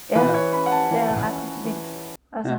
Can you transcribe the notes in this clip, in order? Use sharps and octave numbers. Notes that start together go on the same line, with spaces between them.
E3 B4
C#5
C#4 B5
F#5
A5
E3
C#4
E3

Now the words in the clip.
Ja, Ja. det er Ja. ret vildt. Altså, Ja.